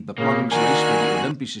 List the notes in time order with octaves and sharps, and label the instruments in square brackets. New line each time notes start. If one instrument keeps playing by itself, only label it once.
[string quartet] A#2 [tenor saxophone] C#3 [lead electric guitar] A#3
[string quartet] D#3 F#4 F#6 [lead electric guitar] A#3 D4 [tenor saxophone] A#4 [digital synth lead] G#5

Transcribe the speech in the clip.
beplanningslys vir die Olimpiese